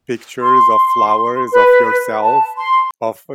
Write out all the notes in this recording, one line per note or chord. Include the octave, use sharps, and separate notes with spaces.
C6
B4
A5
C6